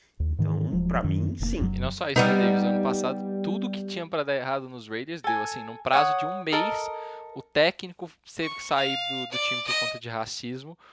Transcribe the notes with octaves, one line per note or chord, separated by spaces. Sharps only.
D#2
G#2 D#3 E3
D#1 F3 F#3 G#3
F#2 D#3 F#3
F1 B2 A#3
F1 F#2 C#3 F#3
G3 B3 D#4
A4 G#5
C#5 F#5 D#6
A4 A#4 D#5
C#6
F5
D5
D#5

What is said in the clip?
Então, para mim, sim. E não só isso, né, Davis? Ano passado, tudo que tinha para dar errado nos Raiders deu. Assim, num prazo de um mês, o técnico teve que sair do, do time por conta de racismo.